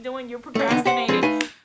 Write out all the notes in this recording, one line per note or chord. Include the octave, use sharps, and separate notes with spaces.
A3 C#4
E2 D3 B3 D#4
G4 C5 F#5
F3 G#3 C4 D4 G#4 B4
A3 D#4 B4 F5 G#5